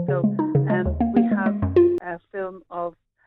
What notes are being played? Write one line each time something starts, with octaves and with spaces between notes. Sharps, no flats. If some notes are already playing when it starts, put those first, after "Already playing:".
Already playing: F3
C#3
G#3
D#4
C#3
G#3
D#2
A#3
A#3
G#3
G#3
F#2
F4